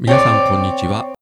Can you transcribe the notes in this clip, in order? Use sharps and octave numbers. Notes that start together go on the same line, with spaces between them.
C4 C#5 D5